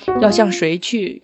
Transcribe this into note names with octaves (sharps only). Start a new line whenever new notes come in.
F#4
B3
G#3
F4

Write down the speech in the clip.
要向谁去？